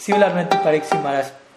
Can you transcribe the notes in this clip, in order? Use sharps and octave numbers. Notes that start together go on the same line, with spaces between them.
G#4
G4
G4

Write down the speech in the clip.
similarmente, Pariksit